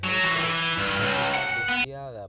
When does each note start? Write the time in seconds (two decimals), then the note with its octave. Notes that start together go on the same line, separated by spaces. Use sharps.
0.04 F#3
0.25 E3
0.40 E3
0.78 G2
1.01 C#2
1.34 F#5
1.69 B3